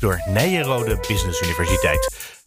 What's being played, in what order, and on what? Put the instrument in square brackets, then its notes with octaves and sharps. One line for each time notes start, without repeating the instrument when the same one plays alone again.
[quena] E5
D#5
F#5
B4
A4
B4
B4
C5